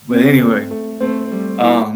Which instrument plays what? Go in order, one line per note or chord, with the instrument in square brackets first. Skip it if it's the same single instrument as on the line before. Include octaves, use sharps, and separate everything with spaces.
[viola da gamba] C4
[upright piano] A3
A3
[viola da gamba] A3 [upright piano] C4
[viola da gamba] G3
[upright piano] E4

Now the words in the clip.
but anyway, um,